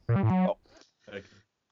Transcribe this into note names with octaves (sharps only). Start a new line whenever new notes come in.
A#2
G3
A2
F#3